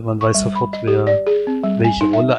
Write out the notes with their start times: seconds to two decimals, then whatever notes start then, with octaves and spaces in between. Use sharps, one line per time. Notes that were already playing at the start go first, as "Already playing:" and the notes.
0.21 C#6
0.35 G3
0.55 B5
0.73 D#5
0.87 G4
1.07 D5
1.27 G#4
1.47 C4
1.64 G3
1.84 G#5
2.01 D#4
2.13 E5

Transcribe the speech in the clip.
man weiß sofort, wer welche Rolle